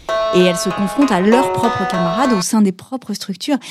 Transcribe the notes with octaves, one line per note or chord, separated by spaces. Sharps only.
A3
A3
G#3
G#3
F#3
B3
A3
A3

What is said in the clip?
Et elles se confrontent à leurs propres camarades au sein des propres structures.